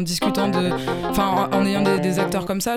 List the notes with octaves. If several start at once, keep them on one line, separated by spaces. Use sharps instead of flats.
C4 D#4 G4
G4 A#4
C3
G#4 C5
C3
G4 A#4
F3 G4 A#4
F4 G#4
C4
C5 D#5
C3 C5 D#5
C4 A#4 D5
D3
G4 A#4
D3
F3 G4 A#4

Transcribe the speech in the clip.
discutant de. Enfin, en, en ayant des, des acteurs comme ça.